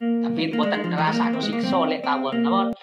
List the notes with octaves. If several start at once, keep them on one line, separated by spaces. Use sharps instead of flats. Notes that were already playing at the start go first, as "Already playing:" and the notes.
Already playing: A#3
A#3
G#3
G#3
F3
E3
G#3
A#3
A#3
C4
G#3
A#3
C4
C4
A#3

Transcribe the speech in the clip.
Tapi buatan nerasa anu siksa lek tawon namun